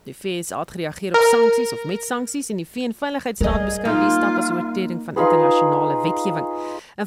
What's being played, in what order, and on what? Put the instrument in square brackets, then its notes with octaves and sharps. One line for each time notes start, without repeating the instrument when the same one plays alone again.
[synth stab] A#4
[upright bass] G3 [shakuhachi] G#4 [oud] A#4 D#5
[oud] A#3 D#4 [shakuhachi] F4
[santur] D#4 F4 G#4 B4